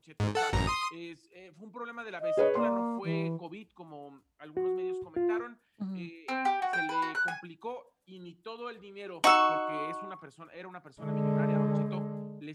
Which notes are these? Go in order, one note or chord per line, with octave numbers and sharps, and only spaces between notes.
G#2
A4 F#5
A1 F#2 A#5
C6 D#6
D#5
G#4 B4 C#5
A#3 D5 C6
E3
F#4
F4
C4
G4
F#4
G5
B4
F#4
F#6
G#5
D#4 F#4 C#6 E6
D3 G#3